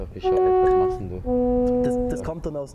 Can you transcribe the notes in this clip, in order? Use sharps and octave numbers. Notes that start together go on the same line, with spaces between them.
F#4
B3